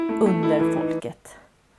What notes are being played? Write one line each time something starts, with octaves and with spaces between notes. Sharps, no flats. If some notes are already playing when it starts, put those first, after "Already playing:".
Already playing: E4
A3
A3
E4
E3
D#4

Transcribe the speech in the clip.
under folket.